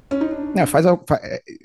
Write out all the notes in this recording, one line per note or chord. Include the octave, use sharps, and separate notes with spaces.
C#4
D#4
D4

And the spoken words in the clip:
É, faz a, é,